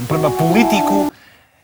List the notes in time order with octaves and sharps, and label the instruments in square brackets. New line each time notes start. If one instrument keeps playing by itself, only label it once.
[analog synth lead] F#4 [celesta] F#5
[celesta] G#5
F#5
[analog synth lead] E4 [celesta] F#5
[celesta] A5
[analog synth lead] E4 [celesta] G#5
[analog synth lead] D4 [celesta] A5
[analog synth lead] D4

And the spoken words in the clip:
um problema político,